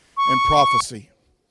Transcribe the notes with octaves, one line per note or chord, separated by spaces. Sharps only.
C#6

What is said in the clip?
in prophecy.